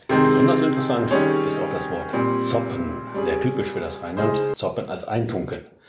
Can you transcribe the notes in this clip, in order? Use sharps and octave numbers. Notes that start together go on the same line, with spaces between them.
C3 D#3 G#3 C4
D#3 G3 C#4 G#4 C#5
A#2 G3 C4
G3 C#4 G#4
C#3 G#3 D#4 G#4 C5